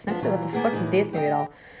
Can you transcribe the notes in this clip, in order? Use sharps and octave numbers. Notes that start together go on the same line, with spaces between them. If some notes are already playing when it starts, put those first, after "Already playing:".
F3 B3 D4
A#2 E3 F#3
A#3 B3 G#4
A2 E3 D#4
G4 D#5 E5 G5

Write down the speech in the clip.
Snap je? Wat de fuck is deze nu weer al?